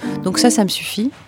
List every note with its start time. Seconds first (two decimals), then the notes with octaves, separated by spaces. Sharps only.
0.02 D3 G3 A#3 D4
0.32 D#3 A3 C4 D#4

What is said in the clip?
Donc ça, ça me suffit.